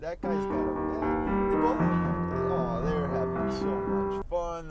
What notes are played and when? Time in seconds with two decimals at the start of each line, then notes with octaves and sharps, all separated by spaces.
0.23 G3
0.50 D#2
0.76 D#2
1.02 D#2
1.27 G3
1.53 D#3
1.80 F2
2.05 F2
2.32 C3
2.58 F2
2.83 F2
3.09 C3
3.36 C2
3.61 G3
3.87 G3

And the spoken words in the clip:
That guy's got a bet. They both, oh, they're having so much fun.